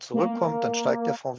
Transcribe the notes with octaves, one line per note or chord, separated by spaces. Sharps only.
A#3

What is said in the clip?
zurückkommt, dann steigt der Fonds